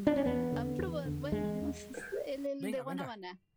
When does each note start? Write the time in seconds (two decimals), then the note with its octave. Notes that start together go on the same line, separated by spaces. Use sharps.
0.07 D4
0.16 C#4
0.26 E2 B3
0.52 D3
0.79 E2
1.05 D3
1.32 E2 G#3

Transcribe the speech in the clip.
Han probado. Bueno, no sé. El, el de Guanabana.